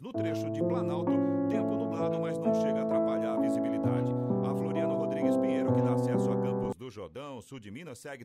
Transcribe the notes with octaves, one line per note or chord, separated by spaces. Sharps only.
A2
F3
C#4
A3
E3
A3
E4
C#4
B2
G3
E4
C4
B2
G3